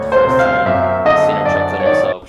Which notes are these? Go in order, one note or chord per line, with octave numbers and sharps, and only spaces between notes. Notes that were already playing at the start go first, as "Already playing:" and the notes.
Already playing: D2 C#5
C5
C3
F5
F#2 E5
D3 D#5
F#2 D5
C#5
D#3 D5